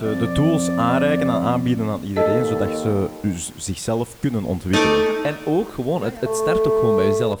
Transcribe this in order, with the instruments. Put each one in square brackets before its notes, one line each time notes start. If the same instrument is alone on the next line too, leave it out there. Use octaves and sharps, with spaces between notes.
[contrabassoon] F2 [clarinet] D5
[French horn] D#2 [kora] A4 [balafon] D#5
[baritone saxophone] A3 [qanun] D#4 D6
[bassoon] A3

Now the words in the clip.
De, de, tools aanreiken en aanbieden aan iedereen, zodat ze zichzelf kunnen ontwikkelen. En ook gewoon, het, het start ook gewoon bij jezelf.